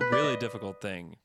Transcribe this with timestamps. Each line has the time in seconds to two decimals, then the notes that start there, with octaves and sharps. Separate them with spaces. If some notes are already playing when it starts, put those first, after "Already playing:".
0.01 B4
0.12 D5
0.24 D#5